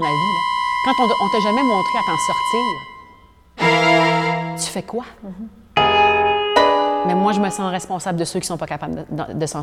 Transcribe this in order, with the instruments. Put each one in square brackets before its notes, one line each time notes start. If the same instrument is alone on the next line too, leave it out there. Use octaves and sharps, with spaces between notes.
[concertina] B5 C6
[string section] E3 E4 A#4 F5
[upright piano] F1 [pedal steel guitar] G#4
[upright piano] D4 [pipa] B4 D#5 B5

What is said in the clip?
la vie. Quand on ne t'a jamais montré à t'en sortir, tu fais quoi? Mais moi, je me sens responsable de ceux qui ne sont pas capables de, s'en